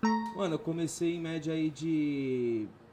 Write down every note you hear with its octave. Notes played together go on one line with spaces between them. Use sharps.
A3 A#5